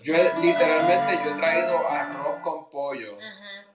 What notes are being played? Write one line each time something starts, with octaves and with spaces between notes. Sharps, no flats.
G3 E5
D4
E5
B3
D3 F5
G3
D4
A#3 E5
F3
D4
F3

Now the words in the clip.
Yo literalmente yo he traído arroz con pollo